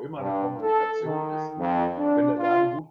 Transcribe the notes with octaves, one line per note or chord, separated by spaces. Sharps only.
G2
A4
D#3
F2
D4
F4